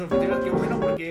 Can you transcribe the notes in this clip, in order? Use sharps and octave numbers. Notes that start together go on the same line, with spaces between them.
C2 A#2 G3 C#5
C5
C2 C3 D#3 F#3 A3
C#5